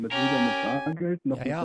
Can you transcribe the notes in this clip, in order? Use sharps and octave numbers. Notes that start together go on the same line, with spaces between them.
C#4 G4 A#4 G#5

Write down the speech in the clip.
Mit weder mit Bargeld noch Ja, mit ja.